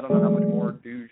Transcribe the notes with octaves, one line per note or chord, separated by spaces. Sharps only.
E3 F#3 G#3 A3 G#4 D5